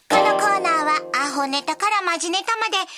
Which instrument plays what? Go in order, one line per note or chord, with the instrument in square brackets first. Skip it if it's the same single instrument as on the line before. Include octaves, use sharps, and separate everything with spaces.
[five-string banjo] D#3 F3 C4 G4 D5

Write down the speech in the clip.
てーナーはアホネタからマジネタまで、